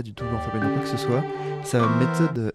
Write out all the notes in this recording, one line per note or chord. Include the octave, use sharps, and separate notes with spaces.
D#2 G4 D5
D3 C#4
E3 B3 A#4 C5 E5 C#6 D6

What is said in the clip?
du tout l'enfermer dans quoi que ce soit. Sa méthode